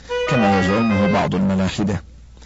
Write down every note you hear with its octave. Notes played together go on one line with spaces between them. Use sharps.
B4
D#5
G4
C#4
D#6
C5
G#3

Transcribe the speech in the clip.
كما يزعمه بعض الملاحدة.